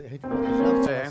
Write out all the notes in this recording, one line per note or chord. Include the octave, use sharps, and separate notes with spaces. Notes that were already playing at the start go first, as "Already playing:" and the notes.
C4
A#3
C4
C#4